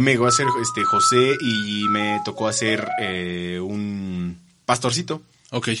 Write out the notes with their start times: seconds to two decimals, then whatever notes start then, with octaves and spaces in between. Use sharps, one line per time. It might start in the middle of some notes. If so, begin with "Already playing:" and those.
0.25 E6
0.42 B5
0.59 D#6
0.78 E6
1.30 F#6
1.82 E6
1.99 G#5
2.35 C#5
2.57 C#5
2.67 D#5
2.78 E5
2.88 F#5
3.01 E5